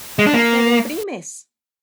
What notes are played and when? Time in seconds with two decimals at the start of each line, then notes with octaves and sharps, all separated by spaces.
0.19 G#3
0.26 D4
0.34 A#3